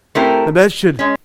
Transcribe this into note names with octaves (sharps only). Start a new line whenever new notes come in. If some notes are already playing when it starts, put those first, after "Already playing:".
A3 C4 E4 G4 A#4
G#3 C#4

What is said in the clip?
Now, that should